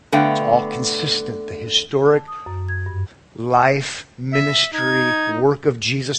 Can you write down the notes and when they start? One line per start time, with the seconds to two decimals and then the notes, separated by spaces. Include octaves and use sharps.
0.12 D3 A3 B3 F5 G5
2.05 A5
2.28 D#6
2.46 F#2
2.69 G#6
2.86 G2
4.32 E5
4.73 D#4 G#6